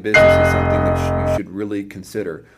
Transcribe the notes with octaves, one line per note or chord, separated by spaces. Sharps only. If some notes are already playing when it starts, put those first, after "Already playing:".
F1 D#5 F#6 C7